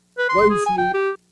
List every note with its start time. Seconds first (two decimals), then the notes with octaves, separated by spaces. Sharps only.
0.18 B4
0.30 C6
0.50 G#4
0.66 G#5
0.78 G5
0.94 G4